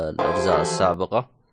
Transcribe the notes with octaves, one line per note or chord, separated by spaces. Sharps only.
F3 C5 E5 G5 G#5 B5
G4 G#4
E3 F3 F#4 A4 C5 E5 G#5
C#5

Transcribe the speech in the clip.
الأجزاء السابقة